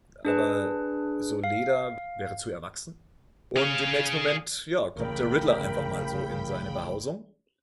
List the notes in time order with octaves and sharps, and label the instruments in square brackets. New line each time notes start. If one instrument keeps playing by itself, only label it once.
[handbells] D4 G#4 B4
F5
[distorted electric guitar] G#4 F5
[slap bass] A1 D2 [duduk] C#3 [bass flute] A#4 [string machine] G5 B5